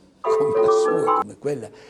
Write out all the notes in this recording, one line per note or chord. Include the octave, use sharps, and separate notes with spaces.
G4 A4 E5 F5 B5 D#6
C#4 F4 F#4 A4 C#5
D6
D#4 B4
G5 G#5 B5 C6 D#6 E6